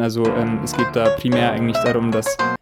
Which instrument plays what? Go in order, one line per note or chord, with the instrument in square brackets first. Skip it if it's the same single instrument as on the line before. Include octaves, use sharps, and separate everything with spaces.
[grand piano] D2 D3 F3 A#3 [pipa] B4
[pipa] B4
C5
C#5
[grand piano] C#2 B2 G#3 C4 D#4 [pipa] C#5
[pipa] E5
D#5
C#5
C#5
[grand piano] B2 F#3 A#3 [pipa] C5